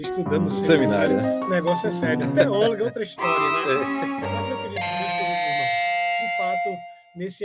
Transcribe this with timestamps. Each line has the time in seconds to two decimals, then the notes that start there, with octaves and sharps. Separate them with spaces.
0.04 F#4
0.26 G2
0.50 G3
0.79 D#4
1.06 C4
1.24 D#5
1.42 C#6
1.67 A5
1.84 F3
2.02 B2
2.23 C#3
2.53 D#5
3.16 E4 G4 C6 D#6 E6
3.75 C#4
4.20 G2 A#4 C#5
4.77 F5 A5